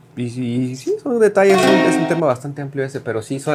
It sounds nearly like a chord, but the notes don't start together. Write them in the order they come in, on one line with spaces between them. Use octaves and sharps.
F4 F#4 A3 C4 D#4